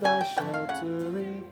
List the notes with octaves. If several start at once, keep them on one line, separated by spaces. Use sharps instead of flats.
C#3 G#5
G5
E3 A3 G5
F5
C#3 F#5